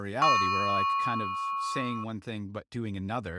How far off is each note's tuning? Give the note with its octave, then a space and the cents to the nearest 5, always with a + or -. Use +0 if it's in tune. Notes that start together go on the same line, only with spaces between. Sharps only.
C#6 -5 E6 -5